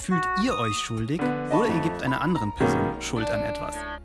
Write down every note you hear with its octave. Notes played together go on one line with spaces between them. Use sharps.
F#4
D#6
D3 B3
D#5 A5 B5 C#6
F2 A3
B5
A#5
B2 D#3 G#3 A#3 C#4
D4
A2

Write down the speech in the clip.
fühlt ihr euch schuldig oder ihr gebt einer anderen Person Schuld an etwas.